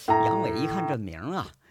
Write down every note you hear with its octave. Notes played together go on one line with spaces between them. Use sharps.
A2 A#5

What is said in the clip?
杨伟一看这名啊，